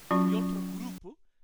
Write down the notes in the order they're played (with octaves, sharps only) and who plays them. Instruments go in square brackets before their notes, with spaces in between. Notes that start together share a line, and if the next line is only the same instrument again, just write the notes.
[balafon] F#3 C#4 F4 F#4 B5 C#6